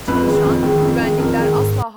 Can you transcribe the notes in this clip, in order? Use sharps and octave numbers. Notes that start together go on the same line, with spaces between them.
F2 B4
D#3 G#3
F2
D#3 G#3
F2
D#3 G#3
F2 A#4
D#3 G#3
G#2